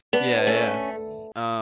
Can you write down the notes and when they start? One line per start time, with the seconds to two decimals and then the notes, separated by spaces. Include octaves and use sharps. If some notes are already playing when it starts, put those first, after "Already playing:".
0.13 B3 D4
0.47 A3 C#4